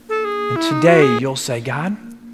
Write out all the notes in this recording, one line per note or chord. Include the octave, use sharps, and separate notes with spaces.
A4
G#4
E4
D#4
F#4
G#4